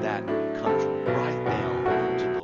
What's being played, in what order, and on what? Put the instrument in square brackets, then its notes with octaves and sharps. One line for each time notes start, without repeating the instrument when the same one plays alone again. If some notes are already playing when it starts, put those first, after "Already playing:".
Already playing: [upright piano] A1 A2 F#3 C4
A2 F#3 A3 D4
[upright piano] G2 D3 G3 C4 [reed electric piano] A4
[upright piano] B1 B2 F#3 B3
[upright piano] F#1 E2 B2 [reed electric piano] F#4
[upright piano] C2 B2 F#3 A3 [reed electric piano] F#4